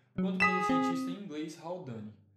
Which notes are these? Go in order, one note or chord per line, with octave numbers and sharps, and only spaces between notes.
F#3
G#4 D#6 B6 E7
C4